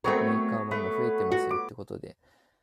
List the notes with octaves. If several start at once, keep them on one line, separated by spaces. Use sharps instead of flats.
F#3 A3 B3 C4 A#4 C#5
A3 B4
F#4
D6